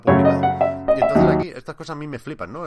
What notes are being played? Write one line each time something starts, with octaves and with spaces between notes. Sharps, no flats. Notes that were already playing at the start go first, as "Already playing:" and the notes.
F#2 C#3 F#3 A3 C#5
D#5
F#5
E5
D#5
E5
D#2 D#3 F#3